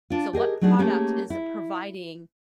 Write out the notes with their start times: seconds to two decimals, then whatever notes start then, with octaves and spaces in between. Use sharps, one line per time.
0.10 D4 F4
0.33 G4 G#4 A#4 D#5
0.61 F#3 A3 D4 D#4 G#4
0.78 A3 A#3 C#4 G4 G#4
1.30 E4